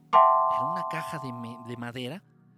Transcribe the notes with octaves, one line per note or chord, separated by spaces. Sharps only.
E5 F#5 G5 A5 C6 D6